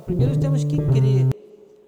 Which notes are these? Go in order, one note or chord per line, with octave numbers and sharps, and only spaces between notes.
F3
C3
D3
D3
D3
C3